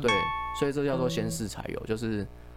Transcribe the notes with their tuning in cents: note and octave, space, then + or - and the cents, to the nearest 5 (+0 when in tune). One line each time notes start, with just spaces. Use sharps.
A5 +0 C#6 +0
E3 +0 C#5 -5